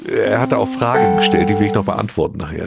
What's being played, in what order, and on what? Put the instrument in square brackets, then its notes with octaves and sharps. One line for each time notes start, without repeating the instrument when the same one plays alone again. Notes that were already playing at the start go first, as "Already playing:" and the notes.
[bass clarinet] C4
[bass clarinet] G3 [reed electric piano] A4 F#5 G5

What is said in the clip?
Er hatte auch Fragen gestellt, die will ich noch beantworten nachher.